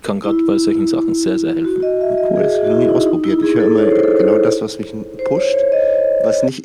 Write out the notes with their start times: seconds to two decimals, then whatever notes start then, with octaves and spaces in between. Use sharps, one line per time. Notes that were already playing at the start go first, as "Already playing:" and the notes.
0.24 E4
1.65 F#4
1.83 D#5
2.01 E5
2.18 D#5
2.36 G#4
2.64 F#4
2.71 E4
2.89 D#4
3.06 D#4
3.24 E4
3.42 G#4
3.60 A4
3.77 C#5
3.90 C5
4.04 A4
4.16 C5
5.19 C5
5.37 C#5
5.54 C#5
5.72 D#5